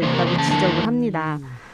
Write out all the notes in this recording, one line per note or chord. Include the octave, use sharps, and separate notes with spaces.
E2 E3 A#3 C5
A#4
C5
A5
E2 E3 A#3 A5